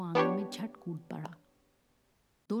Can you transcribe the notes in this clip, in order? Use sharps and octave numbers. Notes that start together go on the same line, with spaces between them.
B3 D4 G4 C#5